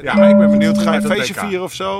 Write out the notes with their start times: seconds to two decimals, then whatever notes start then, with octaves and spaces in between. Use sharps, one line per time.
0.13 G#3 D5